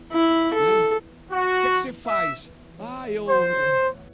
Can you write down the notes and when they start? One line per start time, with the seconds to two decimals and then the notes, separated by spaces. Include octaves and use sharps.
0.12 E4
0.53 A4
1.31 F#4
2.07 E5
3.28 C5